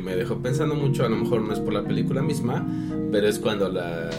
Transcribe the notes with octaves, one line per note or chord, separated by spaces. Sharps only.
C#3 F3 A#3 C#4 F4
D#3 A#3 D#4 A#4
C3 F#3 A#3 F4
F#3 A#3 C#4 F4
G#3 D#4 A#4 F5
D#3 F#3 C4
A#2 F3 A#3 C#4 G#4
A#2 F3 C4 D#4
F3 G#3 D#4 A#4 D#5
C4 F4 A#4 F5
C#3 F3 C4
A#2 G#3 C#4 F#4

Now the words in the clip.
me dejó pensando mucho, a lo mejor no es por la película misma, pero es cuando la